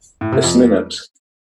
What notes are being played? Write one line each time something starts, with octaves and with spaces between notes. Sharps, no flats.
A2
C3
F2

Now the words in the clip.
esminiams,